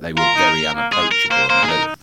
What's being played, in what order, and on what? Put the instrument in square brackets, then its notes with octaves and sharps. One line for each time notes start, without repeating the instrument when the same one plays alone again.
[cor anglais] F4 [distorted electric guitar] A#4
[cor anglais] D#4
A#3
[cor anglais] G#3 [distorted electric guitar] G#4
[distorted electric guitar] A#4
[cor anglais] A#3 [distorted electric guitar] C5
[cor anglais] A#3 [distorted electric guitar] C5
[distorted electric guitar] G#4
[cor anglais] D#4 [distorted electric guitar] A#4